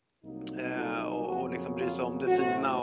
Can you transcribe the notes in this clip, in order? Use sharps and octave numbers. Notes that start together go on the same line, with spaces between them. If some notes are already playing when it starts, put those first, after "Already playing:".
C2 C3 F#3 A#3 D#4
F4 A4
F2 C#3 F#3 A#3 F#4
F4
A1 A2 F#3 A3 C4 F#4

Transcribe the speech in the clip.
eh, och, och liksom bryr sig om det sina.